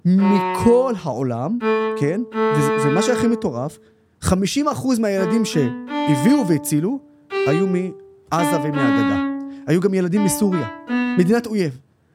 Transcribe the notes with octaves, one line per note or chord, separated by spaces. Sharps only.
F#3
A3
A3
A3
B3
D4
G4
D4
C#4
D4
E4
B3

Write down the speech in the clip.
מכל העולם, כן? ו- ומה שהכי מטורף, 50% מהילדים שהביאו והצילו, היו מעזה ומהגדה. היו גם ילדים מסוריה, מדינת אויב.